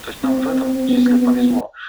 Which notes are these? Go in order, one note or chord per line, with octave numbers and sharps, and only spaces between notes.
C4
B3